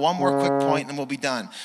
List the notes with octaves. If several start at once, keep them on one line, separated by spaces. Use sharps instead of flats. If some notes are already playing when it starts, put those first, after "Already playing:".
C#3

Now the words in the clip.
One more quick point and we'll be done.